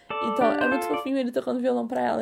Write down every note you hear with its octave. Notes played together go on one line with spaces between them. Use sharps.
A4 D5
D4 G4
C5
F4 A4
D5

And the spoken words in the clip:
Então, é muito fofinho ele tocando violão pra ela.